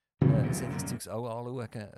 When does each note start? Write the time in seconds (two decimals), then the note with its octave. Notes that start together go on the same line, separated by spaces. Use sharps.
0.21 A#2 C#3 F#3 A#3
0.42 D#1 C2 A#2 C#3
0.70 F#2 D3 A#3